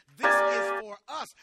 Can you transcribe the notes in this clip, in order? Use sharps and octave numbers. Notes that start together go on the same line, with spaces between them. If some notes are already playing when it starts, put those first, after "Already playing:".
A#3 G4 D5 G#5